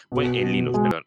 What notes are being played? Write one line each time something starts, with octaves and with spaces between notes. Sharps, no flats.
B2
B2
G#3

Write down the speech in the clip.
Bueno, en Linux, perdón.